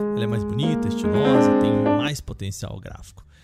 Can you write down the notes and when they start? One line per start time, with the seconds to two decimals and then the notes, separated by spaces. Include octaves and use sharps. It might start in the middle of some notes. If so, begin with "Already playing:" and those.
Already playing: G#3
0.63 A#3
1.04 G#3
1.14 G#3
1.25 C4
1.34 D4
1.86 D4